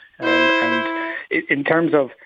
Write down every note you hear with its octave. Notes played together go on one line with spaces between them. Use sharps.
E4 C5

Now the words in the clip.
Um, and it, in terms of